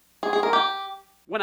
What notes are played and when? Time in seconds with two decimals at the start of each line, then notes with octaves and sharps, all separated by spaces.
0.23 G#4
0.33 G#4
0.43 A#4
0.53 G4